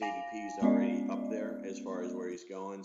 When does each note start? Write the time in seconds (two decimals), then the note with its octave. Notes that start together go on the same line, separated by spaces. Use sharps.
0.02 F5 G#5 A#6
0.62 G#3 B3 C#4 D5 D#5